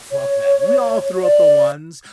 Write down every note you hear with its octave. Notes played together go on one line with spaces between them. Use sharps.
C#5
D5